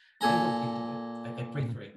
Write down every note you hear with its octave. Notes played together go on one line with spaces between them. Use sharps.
A#2 A4 G#5 A#5